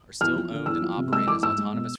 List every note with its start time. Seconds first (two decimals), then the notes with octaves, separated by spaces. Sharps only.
0.21 E2 F6
0.36 F3
0.52 D3
0.66 E2 E6
0.82 F3
0.97 C3
1.12 G#3 E6
1.27 E3 D6
1.43 G#2 E6
1.58 G#3
1.73 B2